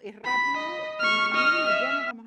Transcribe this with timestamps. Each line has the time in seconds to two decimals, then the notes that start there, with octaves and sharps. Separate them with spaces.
0.25 B5
0.57 D#5
1.00 C#6 F6
1.34 D#5 F6
1.69 E5